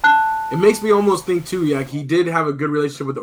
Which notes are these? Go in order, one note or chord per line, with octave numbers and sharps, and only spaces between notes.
A5 F#6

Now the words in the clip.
it makes me almost think too, like he did have a good relationship with the